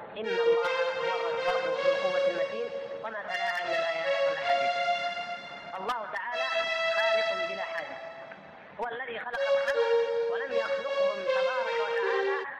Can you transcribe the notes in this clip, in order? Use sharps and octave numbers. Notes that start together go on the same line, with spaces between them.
A#4
C5
A#4
C5
C#5
F5
E5
C#5
F5
E5
C#5
A#4
C#5
C#5
C5
A#4
G4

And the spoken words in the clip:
إن الله هو الرزاق ذو القوة المتين. وما تلاها من الآيات والأحاديث. الله تعالى خالق بلا حاجة. هو الذي خلق الخلق ولم يخلقهم تبارك وتعالى